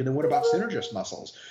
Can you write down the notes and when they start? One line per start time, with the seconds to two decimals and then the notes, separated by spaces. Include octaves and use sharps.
0.22 B4
0.32 F#5
0.42 A#4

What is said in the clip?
And then what about synergist muscles?